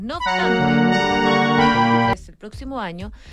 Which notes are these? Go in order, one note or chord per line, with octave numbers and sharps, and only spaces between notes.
B5
F#3 F#5 A#5
A#3
D3
D3
G3 F#5 A#5
A#3
D3 A#5 C#6
D3
A#3 G5 B5
A#2
A#2